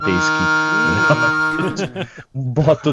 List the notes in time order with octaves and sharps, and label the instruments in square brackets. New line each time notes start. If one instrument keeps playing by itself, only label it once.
[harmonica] D#3 F6